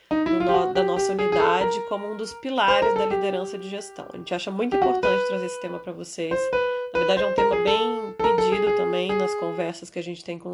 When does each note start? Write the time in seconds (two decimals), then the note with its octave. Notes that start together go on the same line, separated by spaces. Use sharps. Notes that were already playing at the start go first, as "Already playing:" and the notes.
0.11 D#4
0.26 E4
0.40 F4
0.49 G4
0.54 F#4
0.75 G4
0.96 G4
1.19 G#4
1.32 G#4
1.40 A4
1.61 A#4
2.68 C5
2.82 A#4
2.96 A4
3.11 G4
4.72 G4
4.82 F#4
5.03 B4
6.31 C5
6.53 B4
6.95 B4
7.17 C5
7.38 A#4
7.52 G#4
7.67 A4
8.19 A4
8.24 A#4
8.38 A4
8.52 G#4
8.67 G#4
9.09 G#4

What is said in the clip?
do no, da nossa unidade, como um dos pilares da liderança de gestão. A gente acha muito importante trazer esse tema para vocês. Na verdade, é um tema bem pedido também nas conversas que a gente tem com